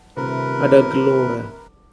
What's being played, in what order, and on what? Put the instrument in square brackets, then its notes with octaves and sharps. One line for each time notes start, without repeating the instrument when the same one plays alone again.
[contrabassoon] D#1 [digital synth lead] C3 [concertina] A#4 B4